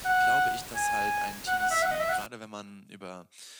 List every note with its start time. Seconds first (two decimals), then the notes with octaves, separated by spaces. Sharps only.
0.05 F#5
0.75 G#5
1.47 F#5
1.58 F#5
1.71 E5
1.82 F#5
1.91 D#5
2.00 E5
2.09 F#5